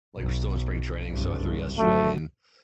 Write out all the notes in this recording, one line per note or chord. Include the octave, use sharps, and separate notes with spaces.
B1
F#1 C2 G2
G#1 D3 F#3 A3